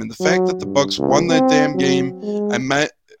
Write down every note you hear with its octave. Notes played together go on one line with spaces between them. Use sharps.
F#3
G2
C#2
C4
F#3
G#3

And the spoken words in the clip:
And the fact that the Bucks won that damn game, I met